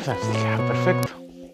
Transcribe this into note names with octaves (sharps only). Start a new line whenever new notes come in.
B4
A2
C#5
B2 C#5